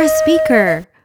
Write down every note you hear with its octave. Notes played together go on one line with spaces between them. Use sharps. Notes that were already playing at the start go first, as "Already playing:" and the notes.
Already playing: D#5
E5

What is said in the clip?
a speaker